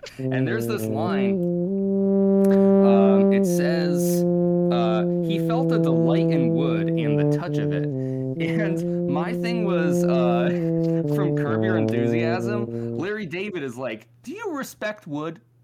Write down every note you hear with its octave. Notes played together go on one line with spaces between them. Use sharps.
C3
A#2
A2
G3
F3
G3
F3
E3
D3
D3
C3
E3
F3
F3
E3
D3
A2
A#2
A#2
A#2